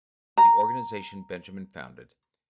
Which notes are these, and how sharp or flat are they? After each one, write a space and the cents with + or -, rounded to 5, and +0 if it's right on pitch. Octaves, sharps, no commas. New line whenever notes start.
A#5 -5